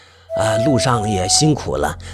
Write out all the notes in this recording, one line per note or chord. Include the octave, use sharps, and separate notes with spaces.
E5
F#5